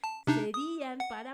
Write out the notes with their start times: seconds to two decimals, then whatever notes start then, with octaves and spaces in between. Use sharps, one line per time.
0.04 A5
0.27 C3 D4 D#4
0.54 D#6
1.00 F#5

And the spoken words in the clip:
serían para